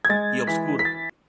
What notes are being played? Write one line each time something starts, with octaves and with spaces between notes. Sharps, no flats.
G#6
G#3 A6
E3 B6
B6
A6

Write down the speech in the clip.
y oscuro.